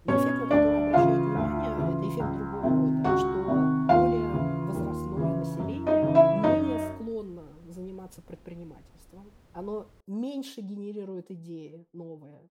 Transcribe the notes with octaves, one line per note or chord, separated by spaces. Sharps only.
B2 C#4 C#5
D2 D4 D5
C#3 E3 F4 F5
D2
C#3 E3
C#2
C3 D#3
C#2 F#4 F#5
C3 D#3
D#2 F4 F5
C#3 E3
D#2
C#3 E3
F#2
D#4 D#5
C#3 E3
E4 E5
F#2 D#4 D#5